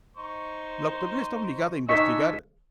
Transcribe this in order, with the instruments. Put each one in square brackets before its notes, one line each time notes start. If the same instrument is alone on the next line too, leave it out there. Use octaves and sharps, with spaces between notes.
[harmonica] D#4 C5 C#6
[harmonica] D3 G#5 E6 [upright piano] D#4 C#6 B6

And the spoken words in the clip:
la autoridad está obligada a investigar